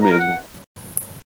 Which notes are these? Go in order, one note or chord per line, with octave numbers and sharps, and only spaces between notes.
A#5
A#4
F#5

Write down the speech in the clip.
mesmo.